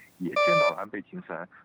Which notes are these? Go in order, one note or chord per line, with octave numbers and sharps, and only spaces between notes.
D5